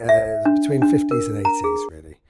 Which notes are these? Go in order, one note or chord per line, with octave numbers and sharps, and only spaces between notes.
E5
D4
D4
A#4
A#5
G#4